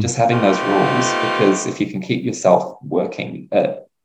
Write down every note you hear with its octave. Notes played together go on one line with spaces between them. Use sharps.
A3 B3 C4 D#4 F4 G4